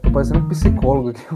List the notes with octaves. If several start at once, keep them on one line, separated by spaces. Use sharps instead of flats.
A1 A#3
D#3
F2 A3
A#1